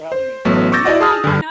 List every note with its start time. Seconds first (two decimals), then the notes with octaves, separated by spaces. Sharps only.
0.12 C5
0.45 A1 F#3 A3 B3
0.72 C#6 D6 E6 G6 A6 A#6
0.85 E4 F#4 D5 D#5 F#5
1.01 G#4 A5 D#6 F6
1.24 G2 D3